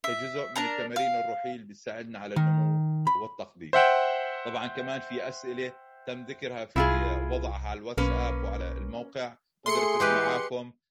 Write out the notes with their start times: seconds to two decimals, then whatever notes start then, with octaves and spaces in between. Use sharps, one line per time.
0.04 E5
0.56 D4 A#4 A#5
0.96 F5
2.36 D#3
3.07 B5
3.73 C5 E5 F#5 G5
6.76 C2 E4 F4 G#4
7.97 B1 A#3 C#4 B4
9.66 A3 G#4 C6 C#7
10.00 E3 G#3 G4 B4